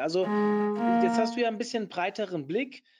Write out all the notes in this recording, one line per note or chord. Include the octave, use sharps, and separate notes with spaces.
G#3
A#3